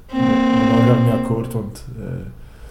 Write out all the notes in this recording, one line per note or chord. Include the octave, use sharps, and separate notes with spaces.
A#3 C4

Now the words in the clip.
Nee, maar daar ga ik mee akkoord, want eh,